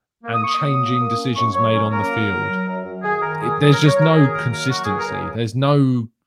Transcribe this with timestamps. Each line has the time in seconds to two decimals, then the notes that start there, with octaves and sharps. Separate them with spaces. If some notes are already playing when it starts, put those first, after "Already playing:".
0.24 A#3
0.34 D#6
0.42 A#3 C#6
0.55 D#6
0.61 F#3
0.80 A#3
0.99 A#3
1.17 C#4
1.36 F#2 C#6
1.54 F#3 C#5
1.72 C#4 C#5
1.92 A#3 A#4
2.10 F#3
2.29 F#3
2.47 F#3
2.67 F#2
2.84 F#2
3.03 D#3 G#4
3.22 D#3 A#4
3.41 F#2 G#4
3.59 F#3 G#4
3.73 A#4
3.78 F#3
3.87 C#5
3.96 F#3 A#4
4.15 D#3 G#4
4.34 A#3 A#4
4.52 F#2 A#4
4.71 F#3 F#4
4.85 G#4
4.90 C#2
4.99 A#4
5.09 C#3
5.14 G#4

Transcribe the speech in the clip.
and changing decisions made on the field it, there's just no consistency. There's no